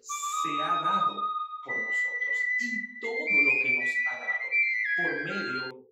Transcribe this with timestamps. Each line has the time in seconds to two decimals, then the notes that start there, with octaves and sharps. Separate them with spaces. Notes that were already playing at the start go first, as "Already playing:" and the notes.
0.10 D6
0.22 D6
0.33 D#6
1.69 B6
3.04 C7
3.27 D7
3.49 D#7
3.64 D7
3.80 B6
3.95 B6
4.40 C7
4.51 D7
4.62 C7
4.74 B6
4.85 G#6
5.08 G6
5.29 F6
5.53 F6